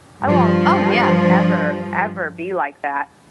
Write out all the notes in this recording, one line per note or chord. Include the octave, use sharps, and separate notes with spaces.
G2 F3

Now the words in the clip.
I will Oh, never, yeah. ever, ever be like that."